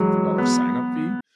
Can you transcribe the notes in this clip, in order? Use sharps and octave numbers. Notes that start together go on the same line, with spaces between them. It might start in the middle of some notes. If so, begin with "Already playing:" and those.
Already playing: E3 F#3 G#3
B3